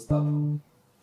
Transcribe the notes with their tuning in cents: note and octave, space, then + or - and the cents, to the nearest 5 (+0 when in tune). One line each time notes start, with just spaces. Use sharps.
D3 +20 D4 +0